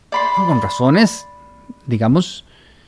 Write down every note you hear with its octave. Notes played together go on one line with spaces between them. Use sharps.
D5 B5 C6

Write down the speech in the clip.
con razones, digamos,